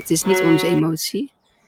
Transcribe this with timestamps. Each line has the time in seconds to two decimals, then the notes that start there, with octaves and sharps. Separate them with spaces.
0.25 F#3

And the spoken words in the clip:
het is niet onze emotie.